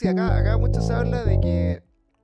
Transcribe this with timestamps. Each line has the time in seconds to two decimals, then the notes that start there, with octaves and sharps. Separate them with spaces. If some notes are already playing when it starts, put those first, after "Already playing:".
0.04 F#3
0.28 G1
0.74 A1
1.25 F#1
1.43 F2